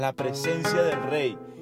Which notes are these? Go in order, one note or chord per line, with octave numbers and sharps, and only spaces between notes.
C#3
B4
G#3
C4